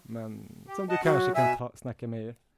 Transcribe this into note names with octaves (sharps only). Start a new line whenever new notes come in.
G4
D#5 F#5 A5
F#3 F#4
B2 E5 G#5 E6